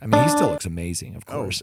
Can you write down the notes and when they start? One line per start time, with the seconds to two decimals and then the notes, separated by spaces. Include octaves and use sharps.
0.13 D4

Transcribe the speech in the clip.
I mean, he still looks amazing, of course.